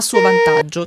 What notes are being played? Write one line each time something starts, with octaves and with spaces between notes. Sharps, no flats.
A#4